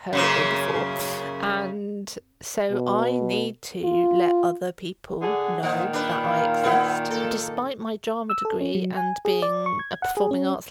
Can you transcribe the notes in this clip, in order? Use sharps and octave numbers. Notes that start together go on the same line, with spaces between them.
F#2 C#3 A#3
B2
F4
D3 G#4 F#5
A#2 D#3 F3
D4 B4
F5
B3 E4
A#3 A4
E6
A4
C#4
F#3
G#5
G#4
D5
C#6
G#6
F#5
G#4
C#4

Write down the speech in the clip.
heard it all before. And so I need to let other people know that I exist. Despite my drama degree and being a performing arts